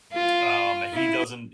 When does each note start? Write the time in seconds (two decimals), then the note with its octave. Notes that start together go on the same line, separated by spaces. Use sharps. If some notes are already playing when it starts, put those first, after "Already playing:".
0.13 F4
0.94 E4